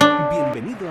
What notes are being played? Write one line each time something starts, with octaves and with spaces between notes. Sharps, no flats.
D4